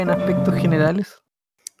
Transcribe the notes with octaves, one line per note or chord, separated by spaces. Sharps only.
F#2 D5
F#1
C#3
E3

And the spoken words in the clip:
en aspectos generales?